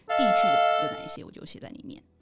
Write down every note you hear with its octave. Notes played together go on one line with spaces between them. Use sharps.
A4 D#5 F5